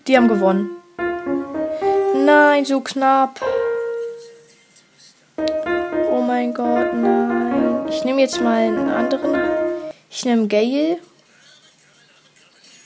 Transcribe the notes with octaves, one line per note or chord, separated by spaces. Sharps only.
F4
F4
C#4
D#4
G4
C5
A#4
D#4
F4
D#4
D#4
F4
G4
F4
C#4
D#4
D#4
F4
D#4
F4
C#4
D#4
F4
D#4
F4
D#4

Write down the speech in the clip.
Die haben gewonnen. Nein, so knapp. Oh mein Gott, nein. Ich nehme jetzt mal einen anderen. Ich nehme Gale.